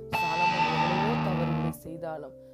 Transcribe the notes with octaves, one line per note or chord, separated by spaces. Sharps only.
D#2 A5